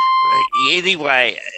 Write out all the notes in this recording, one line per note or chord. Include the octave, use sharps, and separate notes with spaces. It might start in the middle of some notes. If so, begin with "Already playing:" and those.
Already playing: C6
D6